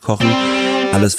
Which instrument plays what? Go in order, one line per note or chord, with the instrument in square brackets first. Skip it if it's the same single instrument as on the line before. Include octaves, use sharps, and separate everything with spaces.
[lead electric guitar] C4 [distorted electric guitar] G4 D5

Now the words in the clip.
kochen. Alles,